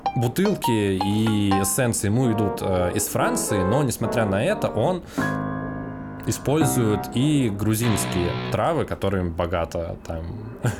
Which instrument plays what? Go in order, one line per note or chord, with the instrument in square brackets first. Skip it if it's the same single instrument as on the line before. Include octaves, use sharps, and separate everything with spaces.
[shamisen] G5
D#5
A#5
G#5
C#4
C4
[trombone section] B2 D3 F3 A#3
A#2 G#4
E3 F#3 G#3 A3 B3 E4
C#4 G4 A4 B4 C5
B2 D#3 F#3 G#3 A3
D#2 D3 A#3
[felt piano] G#1 G#6
C2
[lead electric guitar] B1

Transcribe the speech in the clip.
Бутылки и эссенции ему идут э, из Франции, но несмотря на это, он используют и грузинские травы, которыми богата там